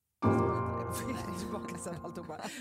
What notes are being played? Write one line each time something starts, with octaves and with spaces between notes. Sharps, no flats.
F#1 F2 A#2 A#3 G4 D6